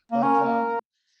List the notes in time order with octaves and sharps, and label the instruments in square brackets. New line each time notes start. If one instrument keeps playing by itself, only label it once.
[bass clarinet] A#3
[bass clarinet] C#4 [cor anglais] A#4
[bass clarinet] A#3